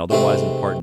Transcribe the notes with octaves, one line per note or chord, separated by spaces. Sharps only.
G#2 C3 E3 A3 C4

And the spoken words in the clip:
otherwise in Part